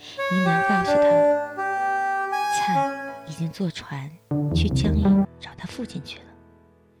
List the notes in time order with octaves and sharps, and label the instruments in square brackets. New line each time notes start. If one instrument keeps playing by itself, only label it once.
[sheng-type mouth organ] C#5
G4
D4
G4
G#5
C#4
[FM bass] D3
E2
C2
D#2
G3